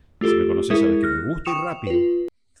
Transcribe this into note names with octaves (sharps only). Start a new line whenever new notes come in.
A3 F4 G4 A4
G#3 E4 G#4 A#4 E5 C#7
F6 F#6 A#6
G5 C#6 D#6 C#7 E7 F7
F4 B4